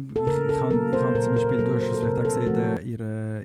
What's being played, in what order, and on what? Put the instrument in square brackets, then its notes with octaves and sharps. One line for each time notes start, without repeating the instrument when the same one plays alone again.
[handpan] A4
C#3 A#4
A4
F#3 A#3 A#4
C5
A#2 A#4
A#4
F#3 A#3 A4
C5
A4
C3 A#4
A4
F3 A3 F#4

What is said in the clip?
ich, ich habe ich hab zum Beispiel, du hast es vielleicht auch gesehen, äh, ihre,